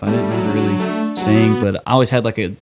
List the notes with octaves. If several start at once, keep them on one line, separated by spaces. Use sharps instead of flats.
G3 A3
F#3
D3
F#3
A3 D4
F#3 F#4
B3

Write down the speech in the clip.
I didn't never really sing, but I always had like a